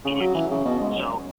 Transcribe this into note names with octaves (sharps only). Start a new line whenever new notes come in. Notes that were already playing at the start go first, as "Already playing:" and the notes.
C#3
F#3
E3
C#3
B2
G#2
F#2